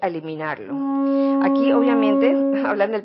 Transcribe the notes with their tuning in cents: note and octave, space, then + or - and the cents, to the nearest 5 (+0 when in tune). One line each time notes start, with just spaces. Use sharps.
C#4 -15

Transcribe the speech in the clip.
a eliminarlo. Aquí, obviamente, hablan del